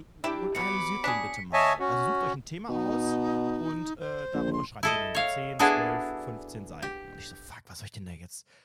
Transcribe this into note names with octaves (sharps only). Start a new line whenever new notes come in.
D4 E4 G4
F#3 B3 B5 D6 C#7
D4 G#4 B6
C#5 D#5 E5 G#5 A5
C#4 F#4
B2 D#4
C5
A#1
C6
E4 A4 D#5
C#5 F5
B3 D4 E4 F#4 G#4 A4
G4